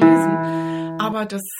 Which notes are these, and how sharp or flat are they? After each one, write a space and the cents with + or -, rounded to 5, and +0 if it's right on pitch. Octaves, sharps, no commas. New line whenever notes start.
E3 -15